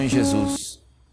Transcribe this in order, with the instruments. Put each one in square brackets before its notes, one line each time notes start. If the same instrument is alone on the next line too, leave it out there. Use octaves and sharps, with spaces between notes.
[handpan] C#4